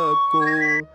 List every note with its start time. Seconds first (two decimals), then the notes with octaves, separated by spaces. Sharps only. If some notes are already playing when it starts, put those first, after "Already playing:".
Already playing: C#6
0.41 G#6
0.46 A#6
0.52 G#6
0.61 B6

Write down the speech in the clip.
को।